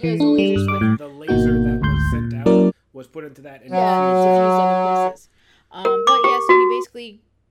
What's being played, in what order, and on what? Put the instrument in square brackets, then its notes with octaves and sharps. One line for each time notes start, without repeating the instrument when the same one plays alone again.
[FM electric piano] E3
D4
G3
G2
D6
A2
G#1 B2 A#3 D#4 F#4 G6
G#1 D2 G#2 C6 G6
A#2
F#3 A#3 C#4 E4 A#4 D5
[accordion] F#3
[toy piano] A#4
D6
G4
F#4